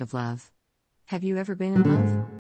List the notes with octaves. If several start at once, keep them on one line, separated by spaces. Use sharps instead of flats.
F#3
D3
G#2